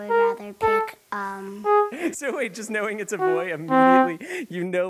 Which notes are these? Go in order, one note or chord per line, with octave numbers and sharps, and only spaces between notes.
A#4
A4
G#4
F#4
C4